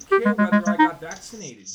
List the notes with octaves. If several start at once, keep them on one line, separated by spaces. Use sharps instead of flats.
G4
G#3
G#3
G#3
G#3
D#4